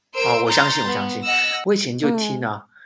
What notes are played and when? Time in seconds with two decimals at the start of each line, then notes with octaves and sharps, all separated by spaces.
0.15 A#4 C5 C6 E6 D7
0.47 A#5 C6 G6 A6 A#6
0.87 B3
1.23 D#5 F#5 E6 A#6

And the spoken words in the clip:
哦，我相信，我相信，我以前就听嗯啊，